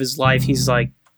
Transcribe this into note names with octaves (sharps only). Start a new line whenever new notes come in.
B1 C3 E3 G#3